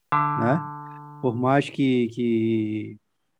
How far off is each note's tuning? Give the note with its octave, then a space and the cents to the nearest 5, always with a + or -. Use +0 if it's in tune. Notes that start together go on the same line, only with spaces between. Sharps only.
D3 +0 E5 +40